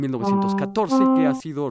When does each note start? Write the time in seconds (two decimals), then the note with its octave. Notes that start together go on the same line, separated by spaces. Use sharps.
0.21 G3
0.90 C4